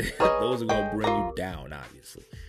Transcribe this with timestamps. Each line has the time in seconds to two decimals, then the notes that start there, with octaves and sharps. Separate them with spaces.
0.20 G#4 B4 C#5 D#5 A#5 B5
0.69 G#3 A4 C#5 G5 C#6
1.04 F4 G4 A#4 A#5 D6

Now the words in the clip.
those are gonna bring you down, obviously.